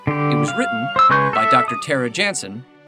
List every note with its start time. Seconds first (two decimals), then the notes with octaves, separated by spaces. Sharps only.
0.07 D3 G4
0.48 F5
0.96 C5 E6
1.09 C#3 G#3 B4 C#6 G6
1.33 A4 E5
1.68 D#6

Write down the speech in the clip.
It was written by Dr. Tara Jansen